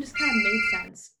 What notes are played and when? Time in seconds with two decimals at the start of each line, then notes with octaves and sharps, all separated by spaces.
0.14 F6 C7 D7 E7